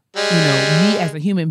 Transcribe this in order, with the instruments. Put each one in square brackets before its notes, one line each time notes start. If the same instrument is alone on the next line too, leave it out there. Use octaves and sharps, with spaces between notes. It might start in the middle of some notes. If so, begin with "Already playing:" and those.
[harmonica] G3 G#3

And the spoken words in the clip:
you know me as a human